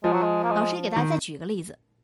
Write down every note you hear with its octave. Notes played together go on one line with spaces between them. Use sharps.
F3 G#3
F#3
G#3
A#3
G#3
D#3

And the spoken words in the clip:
老师也给大家再举一个例子，